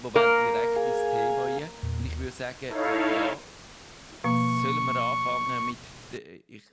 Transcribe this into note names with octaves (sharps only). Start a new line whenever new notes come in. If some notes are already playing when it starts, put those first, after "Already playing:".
A#3 A#4
G#4 F5 G#5
E2 A#2
D#2
D#4 E4 A4 C#5 F5
B2 F3 A#3 C#6